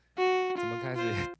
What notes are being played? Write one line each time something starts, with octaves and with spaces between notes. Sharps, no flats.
F#4
F4
F4 C5